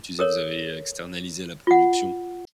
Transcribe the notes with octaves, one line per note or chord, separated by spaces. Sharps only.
A4 A#4 C#5
F4 F#5